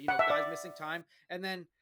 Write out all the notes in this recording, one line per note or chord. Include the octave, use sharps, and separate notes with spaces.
F#5
E5
D5